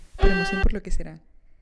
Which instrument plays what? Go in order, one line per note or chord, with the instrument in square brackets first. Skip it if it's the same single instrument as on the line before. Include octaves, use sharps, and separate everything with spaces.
[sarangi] G4